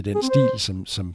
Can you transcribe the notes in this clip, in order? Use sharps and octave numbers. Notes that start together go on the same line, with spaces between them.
G#4
C4
C5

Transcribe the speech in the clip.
den stil, som, som,